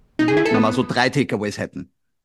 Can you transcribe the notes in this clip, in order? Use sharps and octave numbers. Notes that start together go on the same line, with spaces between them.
D#4
G#4
E4
A4
B3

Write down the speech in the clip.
Mhm. Wenn wir so drei Takeaways hätten.